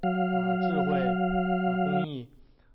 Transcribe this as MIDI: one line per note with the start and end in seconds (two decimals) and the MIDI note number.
0.03 2.04 54
0.03 2.04 77